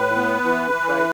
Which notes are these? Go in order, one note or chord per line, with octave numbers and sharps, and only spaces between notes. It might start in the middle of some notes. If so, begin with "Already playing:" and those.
Already playing: A2 B4
B3
E3
E3